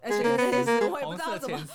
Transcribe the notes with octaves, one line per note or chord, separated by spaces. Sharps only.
G#3
A#3
B3
B3
A#3
G#3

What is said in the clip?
哎，对对，那些丝，我也不知道怎么，